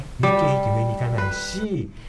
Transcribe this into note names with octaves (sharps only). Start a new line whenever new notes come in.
G3
B4